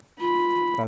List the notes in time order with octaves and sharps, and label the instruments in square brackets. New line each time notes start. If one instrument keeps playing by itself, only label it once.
[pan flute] F4 [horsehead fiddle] B5